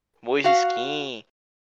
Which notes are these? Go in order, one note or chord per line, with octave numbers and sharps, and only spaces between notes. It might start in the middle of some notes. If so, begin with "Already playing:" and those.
F#4 F5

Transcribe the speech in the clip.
Moise Skin,